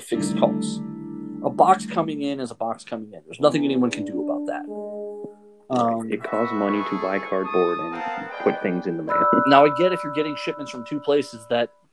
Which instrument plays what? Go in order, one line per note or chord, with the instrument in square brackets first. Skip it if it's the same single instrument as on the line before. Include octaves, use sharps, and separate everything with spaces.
[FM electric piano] D3 D#3 G3 A3 D4 E4
[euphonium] E2
D4
G#3
[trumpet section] G#3 F#4 B4 E5
E4 G#4 A4 C#6
A5 D#6
B3 C4 A#4 F5 F#5 A5
G#3 B4 D5 G5
[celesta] D5 B5 E6 F#6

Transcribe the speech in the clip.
fixed cost. A box coming in is a box coming in. There's nothing anyone can do about that. Um, it costs money to buy cardboard and put things in the mail. now I get if you're getting shipments from two places that